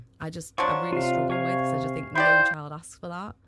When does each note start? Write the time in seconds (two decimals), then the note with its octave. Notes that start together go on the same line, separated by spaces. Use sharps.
0.58 F3 F#3 D4 C#6
0.93 C3 F4 F5
1.30 F5 G#5 C#6
2.15 E4 G4 C5 D5